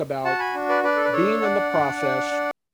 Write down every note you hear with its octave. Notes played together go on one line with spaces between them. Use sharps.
F#4 F#5 A5
G#5 B5
D4
B4 D5
D4 B4 D5
A4
B4
D4 A4 C#5
D4 D5 F#5
D4
D4
D4